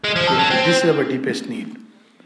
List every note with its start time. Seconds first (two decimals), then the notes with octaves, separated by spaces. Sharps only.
0.04 G#3
0.16 F3
0.27 A4
0.39 F#3
0.51 C4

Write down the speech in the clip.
To this is our deepest need